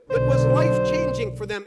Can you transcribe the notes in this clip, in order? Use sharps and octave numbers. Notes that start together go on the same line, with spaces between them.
B1 D3 C5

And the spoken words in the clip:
It was life changing for them.